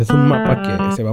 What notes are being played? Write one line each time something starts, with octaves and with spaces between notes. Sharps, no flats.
B3
A3
F#3
G3
G3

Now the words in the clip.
es un mapa que se va